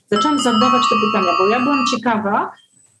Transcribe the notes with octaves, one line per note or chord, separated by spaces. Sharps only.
E6
D#6
C#6
D6
C#6
D6
D6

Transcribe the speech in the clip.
Zaczęłam zadawać te pytania, bo ja byłam ciekawa,